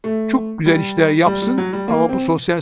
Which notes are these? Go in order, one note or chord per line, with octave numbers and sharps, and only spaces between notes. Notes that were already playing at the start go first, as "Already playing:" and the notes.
A3
G3
G3
G3
F#3
G3
A#3
C4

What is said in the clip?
çok güzel işler yapsın ama bu sosyal